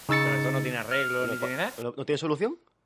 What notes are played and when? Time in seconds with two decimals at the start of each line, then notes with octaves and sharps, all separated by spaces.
0.09 C#3 D#4 E6 A6 C#7
0.91 F6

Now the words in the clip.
Pero eso no tiene arreglo No, ni tiene nada. ¿No, no tiene solución?